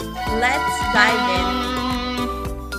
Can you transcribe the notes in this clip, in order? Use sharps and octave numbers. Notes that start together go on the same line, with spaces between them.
F#5 B5
B3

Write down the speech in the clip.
Let's dive in.